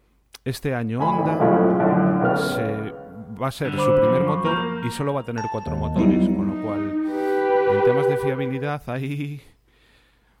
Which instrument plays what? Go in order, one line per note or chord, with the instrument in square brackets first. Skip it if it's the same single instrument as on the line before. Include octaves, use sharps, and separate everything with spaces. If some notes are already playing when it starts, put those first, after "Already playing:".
[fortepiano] D2 G#5 B5
G#1
F#2 A2 C#3 F3 G#3 A3
F#2 A2 D3
C#2 C#3 B3 F6
[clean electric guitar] D3 G3
[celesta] C5 B5 D6
[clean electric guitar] F#2 F3
[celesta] C#6
[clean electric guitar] A#3 [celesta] A#5 F6 G6
[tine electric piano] A5
D#2
F#3 G3 B3 D#4 E4
[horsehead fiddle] D#4
G4 B4